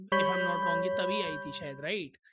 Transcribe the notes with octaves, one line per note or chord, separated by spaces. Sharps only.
G3 C#5 B5 G6